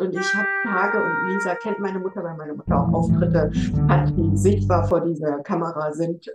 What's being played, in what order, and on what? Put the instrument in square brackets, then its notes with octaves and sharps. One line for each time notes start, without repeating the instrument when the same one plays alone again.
[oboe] G4
A#4
[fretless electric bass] A#1 F2 E3 A3
A1 A2 E3 G3
G1 G#2 F#3 B3
C#2 D3 D#3
G1 G2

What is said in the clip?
Und ich habe Tage, und Lisa kennt meine Mutter, weil meine Mutter auch Auftritte hat, die sichtbar vor dieser Kamera sind.